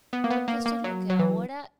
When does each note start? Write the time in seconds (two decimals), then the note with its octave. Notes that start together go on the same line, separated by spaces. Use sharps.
0.13 B3
0.24 A#3
0.31 B3
0.48 A#3
0.66 A#3
0.84 F#3
1.10 F#3
1.19 E3